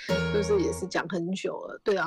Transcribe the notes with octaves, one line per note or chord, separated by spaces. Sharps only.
E2 A#4 C#5